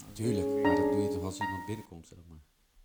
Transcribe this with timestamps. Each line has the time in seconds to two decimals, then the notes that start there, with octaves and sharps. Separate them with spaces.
0.24 C#4 G#4
0.64 D4 A#5
1.41 A#5